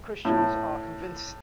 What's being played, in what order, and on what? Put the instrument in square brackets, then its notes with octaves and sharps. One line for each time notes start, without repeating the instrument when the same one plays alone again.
[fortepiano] A2